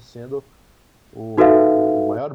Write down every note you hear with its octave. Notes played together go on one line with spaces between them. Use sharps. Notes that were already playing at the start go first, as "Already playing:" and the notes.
D#4 F#4 A4 B4 E5 F5